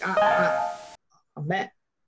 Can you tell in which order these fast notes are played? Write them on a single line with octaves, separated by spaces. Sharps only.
D#5 G#5 A5 F5